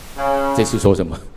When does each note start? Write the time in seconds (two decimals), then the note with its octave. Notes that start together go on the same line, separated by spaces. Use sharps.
0.17 C#3